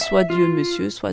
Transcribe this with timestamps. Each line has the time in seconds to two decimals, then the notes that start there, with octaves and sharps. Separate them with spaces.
0.01 E5
0.30 F4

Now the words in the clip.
soit de monsieur, soit